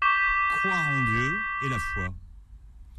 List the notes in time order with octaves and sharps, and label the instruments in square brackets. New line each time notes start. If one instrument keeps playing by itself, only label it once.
[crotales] C#6 D6 G6 B6 E7 G7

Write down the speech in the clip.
croire en Dieu et la foi?